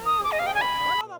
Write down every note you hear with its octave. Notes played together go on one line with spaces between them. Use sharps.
D#6
D6
D#5
F5
G5
G#5
B5